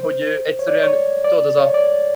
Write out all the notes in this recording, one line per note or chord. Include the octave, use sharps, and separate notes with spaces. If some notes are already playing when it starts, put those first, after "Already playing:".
Already playing: C5
C#5
D5
C#5
D5
C#5
D5